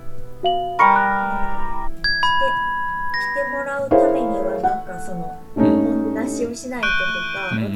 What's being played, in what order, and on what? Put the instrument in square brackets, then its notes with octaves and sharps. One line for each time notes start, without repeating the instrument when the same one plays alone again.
[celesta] F#4 F5 F#7
[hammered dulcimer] G3 A#4 [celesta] B5 C#6 C#7
[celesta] F#6
[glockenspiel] G#6
B5
A#6
[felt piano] E4 G#4 A#4 C5 C#5 F5
F#5
G2 A3 C#4 D#4
[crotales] C#6 F#6 G6 D7 D#7 G7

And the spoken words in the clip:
なんか来て来てもらうためにはなんかそのうんおもてなしをしないととか、うんうん。